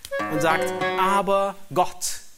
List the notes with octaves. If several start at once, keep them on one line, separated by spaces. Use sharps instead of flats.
C#5
G#2
C5
F#3
C5
F#3 C#5